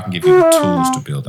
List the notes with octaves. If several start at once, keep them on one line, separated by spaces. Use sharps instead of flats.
F#4
E4
D4
C4